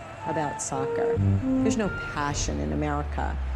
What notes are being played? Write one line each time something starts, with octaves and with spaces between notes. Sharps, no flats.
A5
A#4
G2
C4
F6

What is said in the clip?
about soccer. There's no passion in America